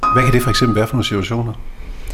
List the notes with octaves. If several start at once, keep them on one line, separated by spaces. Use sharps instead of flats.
D#6